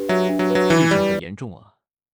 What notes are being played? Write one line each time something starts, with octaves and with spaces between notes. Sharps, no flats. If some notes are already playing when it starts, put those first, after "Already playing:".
Already playing: D4 G4 B4
F#3 E5
D4
F#3
B4
F#3
E3 E4
G3 D5